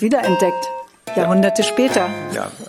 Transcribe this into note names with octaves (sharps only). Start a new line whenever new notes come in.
C5 A#5
A3
G#4
G#2 F4 A4 G5